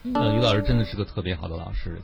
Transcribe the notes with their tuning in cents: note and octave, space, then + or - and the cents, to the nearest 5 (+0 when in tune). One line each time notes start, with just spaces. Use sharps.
D4 -15 A4 -5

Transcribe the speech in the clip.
呃，于老师真的是个特别好的老师。